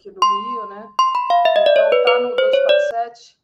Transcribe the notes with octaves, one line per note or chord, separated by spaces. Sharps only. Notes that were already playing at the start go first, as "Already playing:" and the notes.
C6
C6
B5
F5
E5
D#5
D5
C#5
B4
B4
C5
C#5
D5